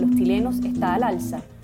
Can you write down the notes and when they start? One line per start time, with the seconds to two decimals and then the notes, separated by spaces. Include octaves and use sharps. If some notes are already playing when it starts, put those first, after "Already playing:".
Already playing: B3
0.32 B1 B2
0.75 A1 A2
1.20 A2